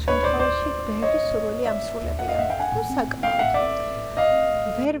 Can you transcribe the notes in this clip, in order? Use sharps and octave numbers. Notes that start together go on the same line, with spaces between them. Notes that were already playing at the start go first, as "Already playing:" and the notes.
B4 C#5
C5 D5
C5 D5
C#5 D#5
D5 E5
F#5
D#5 F5
E5 F#5
F5 G5
F#5 G#5
F5 G5
E5 F#5
D5 E5
D#5 F5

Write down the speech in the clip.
შემთხვევაში ბევრი სურვილი ამსრულებია. ну საკმაოდ. ვერ